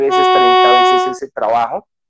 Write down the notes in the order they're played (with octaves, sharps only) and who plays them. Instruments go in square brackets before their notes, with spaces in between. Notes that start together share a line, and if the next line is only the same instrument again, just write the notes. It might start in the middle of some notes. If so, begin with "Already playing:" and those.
[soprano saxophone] F#4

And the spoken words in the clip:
veces, 30 veces ese trabajo,